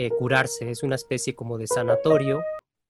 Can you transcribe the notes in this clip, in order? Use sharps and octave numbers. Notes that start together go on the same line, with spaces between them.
A#4
B4
C#5
D#5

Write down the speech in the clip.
curarse, es una especie como de sanatorio,